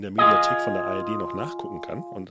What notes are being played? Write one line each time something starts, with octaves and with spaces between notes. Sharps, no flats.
F4 G#4 D#5